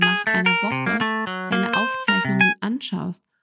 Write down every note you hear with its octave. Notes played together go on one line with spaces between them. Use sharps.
G#4
A3
A#4
C3
A#3
A3
F#3
A#3
C5
A#4
C3
G#5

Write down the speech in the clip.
nach einer Woche deine Aufzeichnungen anschaust